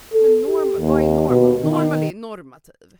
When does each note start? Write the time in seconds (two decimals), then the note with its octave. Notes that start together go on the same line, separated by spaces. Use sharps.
0.14 A4
0.47 G4
0.77 D#2
1.29 B2
1.63 D#3